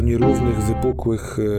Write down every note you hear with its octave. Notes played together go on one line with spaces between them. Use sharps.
C3 E3 G#3 C4